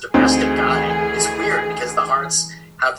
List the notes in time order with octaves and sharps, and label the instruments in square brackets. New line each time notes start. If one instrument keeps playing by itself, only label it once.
[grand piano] D2 D#4 [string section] E3 G#4 [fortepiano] C4